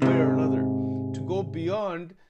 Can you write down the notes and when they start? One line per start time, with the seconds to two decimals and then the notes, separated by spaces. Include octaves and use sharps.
0.02 G#2 C3